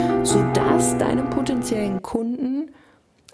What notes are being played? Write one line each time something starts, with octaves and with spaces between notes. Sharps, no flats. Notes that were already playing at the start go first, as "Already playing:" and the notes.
Already playing: C2 B2 D4 F4
G4
C2 G#4
G#4
G4
B2 F4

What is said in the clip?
so dass deinem potenziellen Kunden